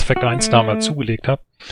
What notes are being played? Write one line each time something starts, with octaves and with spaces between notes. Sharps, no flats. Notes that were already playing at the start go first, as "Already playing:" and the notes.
F#4
F4
A3